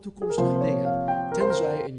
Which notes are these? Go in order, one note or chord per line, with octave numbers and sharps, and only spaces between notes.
G#4
A#4
C3 F3 A#3 F4 C5
C5
C#5
F5
G5
A#4
C5
A#4